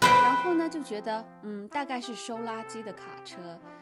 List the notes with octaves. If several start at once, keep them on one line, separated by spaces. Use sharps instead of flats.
B4 C5 G5